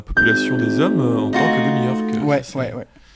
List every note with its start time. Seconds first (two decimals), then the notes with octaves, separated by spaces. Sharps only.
0.17 G#1 G6
1.33 A3 D#4 F4 F#4